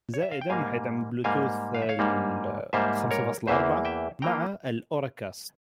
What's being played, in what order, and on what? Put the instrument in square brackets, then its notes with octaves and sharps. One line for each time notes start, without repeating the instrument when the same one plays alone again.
[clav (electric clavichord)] C#5
E5
F5
G5
G#2 G3 A#3 F5 G#5
G#2 G3 A#3 F5 G#5
F5
E5
C#5 F5
G#2 G3 A#3
G#2 G3 A#3 C5 E5
A#4 C#5
E2 E3 A#3 C5 E5
E5 G5
E3 A#3 G5 A#5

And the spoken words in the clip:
زائدا حيدعم بلوتوث ال 5.4 مع ال Auracast.